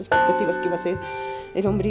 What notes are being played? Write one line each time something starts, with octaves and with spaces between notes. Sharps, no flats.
C5 A5 F#6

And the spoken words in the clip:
expectativas que va a ser el hombre